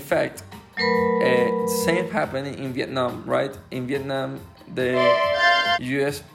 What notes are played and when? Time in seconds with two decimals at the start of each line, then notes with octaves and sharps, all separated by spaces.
0.77 F#3 A3 A#4 B4 B5
4.95 D5 E5 C6
5.34 F5 C6 G6 A6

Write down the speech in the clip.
fact, uh, same happened in Vietnam, right? In Vietnam, the U.S.